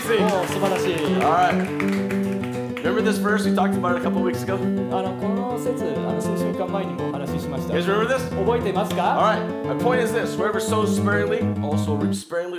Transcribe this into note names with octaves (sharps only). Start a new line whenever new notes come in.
D3
F#3
D3
D3
A3
D3
D3
F#3
D3
D3
F#3
D3
G3
B2
G3
B2
B2
B3
B3
B3
G3
G3
G3
G3
G3
B2
B3
G3
B3
B2
B2
G3
B2
B3
B2
G3
C4
D3
C4
A3
F3
A3
F3
C4
C4
F3
C4
D3
F3
E2
E2
F3
F3
E2
E2
E2
E2
C#3
F3
F3
F3
F3
F3
A3
C#4
D3
F3
A3
D3
A3
A3
A3
G#2
G3
G#2
E3
B3
G#2
G#2
G#2
G#2
G3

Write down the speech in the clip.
節おー素晴らしい All right. Remember this verse? We talked about it a couple of weeks ago. あのこの説あの数週間前にもお話ししました You guys remember this? 覚えています All か right. My point is this whoever sows sparingly also reaps sparingly.